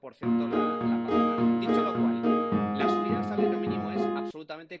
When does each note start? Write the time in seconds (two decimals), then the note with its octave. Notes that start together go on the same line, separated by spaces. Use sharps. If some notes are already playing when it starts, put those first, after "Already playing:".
0.23 A#2
0.51 A#3 D#4 G#4
0.81 A#2
1.08 A#3 D#4 G#4
1.38 A#2
1.65 A#3 D#4 G#4
1.95 A#2
2.23 A#3 D#4 G#4
2.52 G#2
2.80 G#3 F4 G#4
3.09 G#2
3.37 G#3 F4 G#4
3.66 G#2
3.95 G#3 F4 G#4